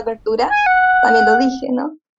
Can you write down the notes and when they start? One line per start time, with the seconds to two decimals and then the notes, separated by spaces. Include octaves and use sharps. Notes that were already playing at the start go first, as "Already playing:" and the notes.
0.50 G#5
0.66 F#5